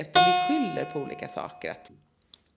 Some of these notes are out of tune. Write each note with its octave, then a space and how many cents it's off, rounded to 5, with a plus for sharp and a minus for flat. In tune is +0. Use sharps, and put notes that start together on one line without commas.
F#4 -45